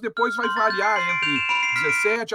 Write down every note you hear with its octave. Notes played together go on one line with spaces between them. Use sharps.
F6
C6 G6
A6
G6
C7
C6 C7
D7
G6 F7
E7
B5 D7
C7
F6 B6
D7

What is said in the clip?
depois vai variar entre 17,